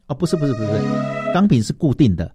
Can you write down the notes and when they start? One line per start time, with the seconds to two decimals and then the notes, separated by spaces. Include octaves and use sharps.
0.22 D#5
0.55 C#3 G#3 B3 D#5
0.88 E5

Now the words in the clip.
哦，不是不是不是不是，钢瓶是固定的。